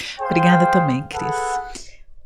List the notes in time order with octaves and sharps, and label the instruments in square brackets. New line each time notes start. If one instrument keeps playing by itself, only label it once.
[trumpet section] G#4 C5 F5 G5
G#4 A4 B4 F#5